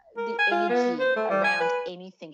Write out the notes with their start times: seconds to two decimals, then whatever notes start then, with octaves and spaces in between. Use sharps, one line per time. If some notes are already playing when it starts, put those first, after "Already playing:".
0.17 A#4
0.39 G#5
0.51 F4
0.69 B3
1.00 C5
1.16 A3
1.30 G3
1.44 G#5
1.60 B4